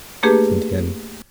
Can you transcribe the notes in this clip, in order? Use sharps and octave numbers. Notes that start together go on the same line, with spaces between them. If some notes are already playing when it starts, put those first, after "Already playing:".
A3 A#3 D4 G4 G#4 B4